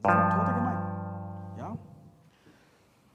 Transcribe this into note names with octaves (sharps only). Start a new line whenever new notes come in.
G2 F3